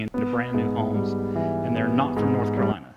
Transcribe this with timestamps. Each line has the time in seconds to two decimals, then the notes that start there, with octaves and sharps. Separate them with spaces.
0.14 B3
0.54 G#2
0.94 G3
1.36 E3
1.76 B3
2.17 G#2
2.57 G3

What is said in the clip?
into brand new homes, and they're not from North Carolina.